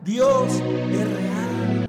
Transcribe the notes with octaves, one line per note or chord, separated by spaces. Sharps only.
B2 F#3 B3 D#4
A2 F#3 B3 E4